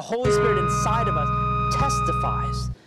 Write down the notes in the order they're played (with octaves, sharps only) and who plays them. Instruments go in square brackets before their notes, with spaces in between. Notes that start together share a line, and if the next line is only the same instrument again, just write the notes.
[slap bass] B1 D3 G3 [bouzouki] G#3 [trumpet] D#6